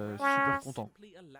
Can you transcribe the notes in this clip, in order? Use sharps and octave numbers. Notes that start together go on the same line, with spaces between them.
C#4